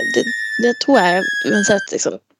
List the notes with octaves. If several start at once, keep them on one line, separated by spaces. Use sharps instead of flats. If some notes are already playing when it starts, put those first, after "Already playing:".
Already playing: A#6
A6
A6
G#6
G#6
G6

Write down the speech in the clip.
det, det, tror jeg uansett liksom,